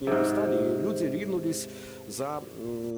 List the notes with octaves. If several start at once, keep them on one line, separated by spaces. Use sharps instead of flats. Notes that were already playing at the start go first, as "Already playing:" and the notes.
G#2 C3